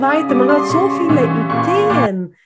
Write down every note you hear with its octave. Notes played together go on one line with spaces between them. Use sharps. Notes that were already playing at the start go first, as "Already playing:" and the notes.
Already playing: C#3
D#6
G3 D6
C6
C#3 C#6
E3 C#6
A#2 C#6
A#2 D6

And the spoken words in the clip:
weiter. Man hat so viele Ideen,